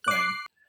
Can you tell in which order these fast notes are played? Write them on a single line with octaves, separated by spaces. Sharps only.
F#6 D6 C7